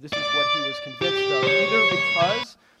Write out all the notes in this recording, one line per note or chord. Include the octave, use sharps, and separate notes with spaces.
D5
G4
C5
C#5
C#5
B4